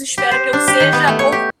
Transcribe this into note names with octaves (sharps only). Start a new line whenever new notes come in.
G4
C5
D4
G4
D#3
B3
A3
C#5
G4